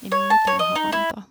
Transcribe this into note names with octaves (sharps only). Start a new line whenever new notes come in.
C#5
A5
C#5
D#5
D#4
E4